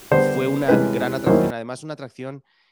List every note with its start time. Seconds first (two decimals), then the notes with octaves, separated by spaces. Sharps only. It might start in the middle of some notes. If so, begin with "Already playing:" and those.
0.11 D3 G3 B3 C5
0.68 C3 E3 G#3 C#4 B4
1.26 D#3 F#3 A#3 C#4 E4 C5